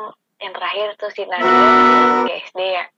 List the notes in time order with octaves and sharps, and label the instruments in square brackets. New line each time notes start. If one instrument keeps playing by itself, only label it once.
[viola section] B3 D4 [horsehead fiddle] F#4 [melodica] A#4 [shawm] E5